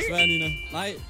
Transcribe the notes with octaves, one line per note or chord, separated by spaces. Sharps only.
D7 F7 F#7